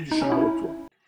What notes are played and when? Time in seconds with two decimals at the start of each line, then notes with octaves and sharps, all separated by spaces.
0.11 D#4
0.22 C#4
0.32 E4